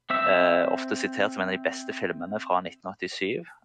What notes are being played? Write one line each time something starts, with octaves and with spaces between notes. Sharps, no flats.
C4 E5 E6